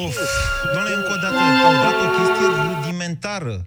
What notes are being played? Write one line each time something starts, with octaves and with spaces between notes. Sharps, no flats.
C#5 F6
C4 C5 A5
A3 F#4